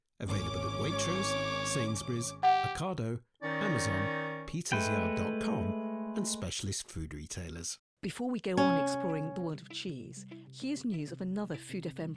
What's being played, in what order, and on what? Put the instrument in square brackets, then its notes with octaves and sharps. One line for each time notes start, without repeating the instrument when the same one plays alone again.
[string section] G#1 C#4 D6
[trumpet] C#5
[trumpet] G4 [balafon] F#5
[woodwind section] D#3 C#4 D#4 A#4 D5
[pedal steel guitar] G#3 A3 B4 G5
[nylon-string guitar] C#4